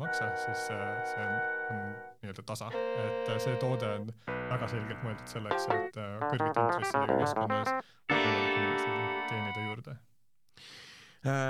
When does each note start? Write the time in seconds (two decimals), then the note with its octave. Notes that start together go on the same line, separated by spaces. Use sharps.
0.05 B2 D#3 A#4 F#5
2.70 A#3 C5
4.27 B1 B4
5.51 F3 G4 G5
5.70 F3 A3 F#4 A#6
6.21 D3
6.40 D#3
6.56 A#2
6.69 F3
6.82 G4
6.94 C#3
7.09 C2
7.22 D3
7.36 A2
7.50 C4
7.66 C4
8.10 A3 A#3 D4 G4 A4 F#5 B5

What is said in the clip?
maksa, siis äh, see on, on nii-öelda tasa, et äh, see toode on väga selgelt mõeldud selleks, et äh, kõrgete intressidega keskkonnas on võimalik inimestel teenida juurde äh,.